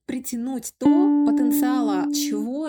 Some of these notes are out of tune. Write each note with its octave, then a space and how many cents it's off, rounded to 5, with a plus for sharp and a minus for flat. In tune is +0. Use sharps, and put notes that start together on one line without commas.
D4 -15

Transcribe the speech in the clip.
притянуть то потенциала, чего